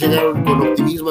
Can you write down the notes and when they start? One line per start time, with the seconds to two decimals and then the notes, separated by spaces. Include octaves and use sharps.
0.02 A#2 F3 D#4 F#4
0.17 A#4 D5 A#5 B5
0.34 A2 C#3 E3
0.46 D#2 C3 A#3 C4 G#5 C6
0.61 D#4 G4 A4 B4 C5
0.78 A3 D#4 F4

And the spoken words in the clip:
llegaron con optimismo